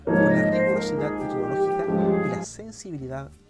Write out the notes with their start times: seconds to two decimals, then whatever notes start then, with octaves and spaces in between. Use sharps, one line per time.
0.06 G#2 F3 A#3 D#4 A#4 C#5
0.29 D#5
0.51 C5
0.74 A#4
0.96 G#4
1.18 G4
1.41 G4
1.63 G4
1.86 G2 F3 G#3 C#4 G4
2.09 G#4